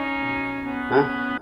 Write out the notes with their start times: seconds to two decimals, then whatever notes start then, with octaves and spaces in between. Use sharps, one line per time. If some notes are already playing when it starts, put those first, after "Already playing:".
Already playing: C#4 D#4
0.17 B2
0.66 B3 C#4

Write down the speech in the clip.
ها؟